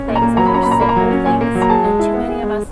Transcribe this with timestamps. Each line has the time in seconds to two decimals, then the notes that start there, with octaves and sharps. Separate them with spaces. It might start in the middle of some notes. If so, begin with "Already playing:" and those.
Already playing: C#4
0.08 A#2
0.15 A#5
0.22 A#3
0.37 F#3 A#5
0.46 B5
0.52 C#4 A#5
0.63 A#2 B5
0.71 A#5
0.80 A#3 B5
0.89 A#5
0.96 F#3
1.11 C#4
1.26 A#2 G#5
1.41 A#3
1.55 F#3
1.62 A#5
1.70 G#4 A5
1.84 G#3
1.99 E4
2.14 B3
2.29 G#4
2.43 G#3